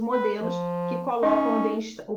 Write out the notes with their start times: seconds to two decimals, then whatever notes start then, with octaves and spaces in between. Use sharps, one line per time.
0.12 B4
0.43 F3
1.23 C#4 D#4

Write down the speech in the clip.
modelos que colocam o